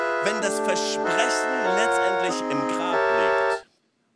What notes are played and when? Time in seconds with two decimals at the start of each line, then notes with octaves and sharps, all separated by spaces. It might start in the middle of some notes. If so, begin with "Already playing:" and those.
Already playing: F4 G#4 B4 E5
0.40 A3 D4 G4
1.03 D#4 F#4 A4 C5 E5
1.65 F4 A#4 C#5 F#5
2.28 C4 D#4 G#4
2.91 G4 A#4 C#5 E5 A5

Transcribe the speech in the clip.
wenn das Versprechen letztendlich im Grab liegt?